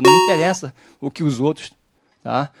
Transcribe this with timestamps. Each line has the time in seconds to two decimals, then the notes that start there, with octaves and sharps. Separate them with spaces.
0.05 F#4 A#5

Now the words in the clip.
Não me interessa o que os outros, tá?